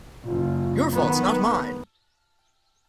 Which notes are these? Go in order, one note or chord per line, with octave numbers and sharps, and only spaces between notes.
F#1 F4
D#3 B3 B5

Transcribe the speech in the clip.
Your fault, not mine.